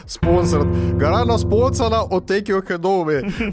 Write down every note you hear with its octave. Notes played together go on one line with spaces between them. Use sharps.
G#1 E2 F3